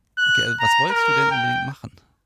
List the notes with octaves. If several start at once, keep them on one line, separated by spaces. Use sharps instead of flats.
F#6
A#5
A#4
G5